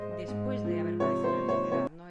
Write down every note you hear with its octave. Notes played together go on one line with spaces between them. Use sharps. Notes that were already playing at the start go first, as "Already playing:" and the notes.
Already playing: G#2 G#3 C5 D#5
D#5
G#2
F3
C3 C#5
C5
A#3
C#5
C3 C#5